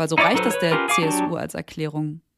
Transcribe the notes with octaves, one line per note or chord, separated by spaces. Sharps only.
D#4 E4 C#5 D5 D6
F#3 D#4 A4 B4 C5
B4 C#5
C#4 F4 G4 A#4 B4
G#4 F5 D6
F#3 D4 F#4 G4